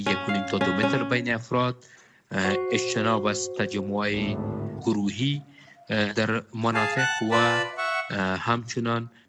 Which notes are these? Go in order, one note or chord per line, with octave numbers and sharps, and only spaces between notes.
C#4
F5
C#4
C#4
F#4 C5
G#1 D2 A2
G#4 F5 G#5 A5
F#5 A5 F#6
F4 B4 D5 A5 B5
E5 F#5 C#6